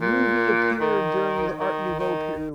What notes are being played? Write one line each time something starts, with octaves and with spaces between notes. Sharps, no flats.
A#2
D#3
D#3
D#3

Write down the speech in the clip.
movie appeared during the Art Nouveau period,